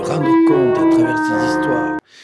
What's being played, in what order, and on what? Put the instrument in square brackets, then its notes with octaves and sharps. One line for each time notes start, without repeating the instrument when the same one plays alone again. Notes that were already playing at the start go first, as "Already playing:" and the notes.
Already playing: [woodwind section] G2 D3 F3
E4
D2 C3 D#3 F#4
E4
D#4
D2 D3 F3